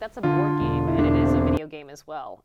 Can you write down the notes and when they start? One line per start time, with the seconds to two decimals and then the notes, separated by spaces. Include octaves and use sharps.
0.23 D3 F4
0.60 E1
0.87 E4
0.98 E1 D4
1.24 C4